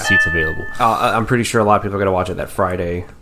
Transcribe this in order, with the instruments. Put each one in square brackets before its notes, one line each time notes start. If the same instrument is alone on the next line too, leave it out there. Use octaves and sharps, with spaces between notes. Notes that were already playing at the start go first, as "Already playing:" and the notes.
[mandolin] D#5 A5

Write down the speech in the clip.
seats available. uh, i'm pretty sure a lot of people are going to watch it that friday